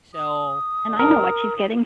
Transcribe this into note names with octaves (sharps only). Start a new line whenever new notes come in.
D#6
A#4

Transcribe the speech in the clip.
So, and I know what she's getting